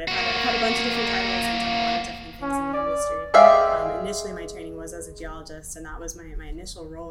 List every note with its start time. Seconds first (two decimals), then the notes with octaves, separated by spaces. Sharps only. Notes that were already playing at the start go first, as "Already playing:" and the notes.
0.08 A#3 F#4
2.42 C#4
2.73 D5
3.34 G#3 G4 D5 E5 F5